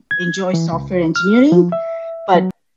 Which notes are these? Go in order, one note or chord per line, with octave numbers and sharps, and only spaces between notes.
G#6
E3
C#2
F6
F3
E5
F#3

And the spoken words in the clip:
enjoy software engineering, but